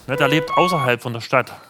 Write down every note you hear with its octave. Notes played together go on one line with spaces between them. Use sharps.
B4
C#6